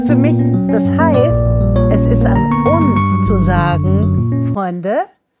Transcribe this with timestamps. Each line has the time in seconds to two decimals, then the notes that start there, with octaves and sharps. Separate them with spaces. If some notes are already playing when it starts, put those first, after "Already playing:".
Already playing: A#3 B3 G5
0.09 A#2
0.24 A#2
0.39 C#4
0.54 F#3
0.69 C#4
0.85 G2
1.00 A#3
1.14 A#2 D5
1.31 A#1
1.46 A#1
1.61 G3
1.75 A#2 C#5
1.91 C#4
2.06 A#1
2.21 A#3
2.35 D3 A#5
2.51 B3 C#6
2.66 G2 C#6
2.81 G3 C#6
2.96 G2 C#6
3.12 F#3
3.26 G1
3.42 D3
3.56 D3
3.73 F#2
3.87 F#2
4.02 F#3
4.17 A#2
4.32 C#4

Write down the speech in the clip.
für mich. Das heißt, es ist an uns zu sagen, Freunde,